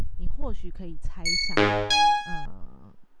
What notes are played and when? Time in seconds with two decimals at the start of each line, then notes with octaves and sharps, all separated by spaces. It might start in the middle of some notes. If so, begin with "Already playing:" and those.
1.25 C#7
1.57 G#2
1.90 G#5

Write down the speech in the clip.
你或许可以猜想，嗯，